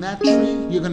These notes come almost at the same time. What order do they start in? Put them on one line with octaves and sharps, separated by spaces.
G#4 C#4 D#5 A#3 A#4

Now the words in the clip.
that tree, you're going